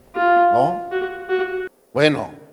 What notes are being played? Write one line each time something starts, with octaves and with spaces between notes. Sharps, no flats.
F4
F#4
F#4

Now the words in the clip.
¿no? Bueno,